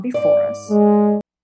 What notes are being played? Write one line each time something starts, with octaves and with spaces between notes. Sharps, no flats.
G#2 D5
G#3